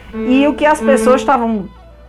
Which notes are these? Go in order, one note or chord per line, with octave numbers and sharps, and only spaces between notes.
A3
A3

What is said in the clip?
E o que as pessoas estavam